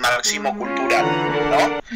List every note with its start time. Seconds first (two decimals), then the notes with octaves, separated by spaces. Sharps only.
0.24 G#3
0.61 C#4 F4
0.99 D3 E3 F#5 A#5
1.31 D4 A#4 F#5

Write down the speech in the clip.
marxismo cultural. ¿no?